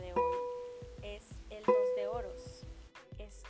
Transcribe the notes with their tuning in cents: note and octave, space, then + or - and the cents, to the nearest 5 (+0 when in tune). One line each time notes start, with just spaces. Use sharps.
B4 -15
B4 +20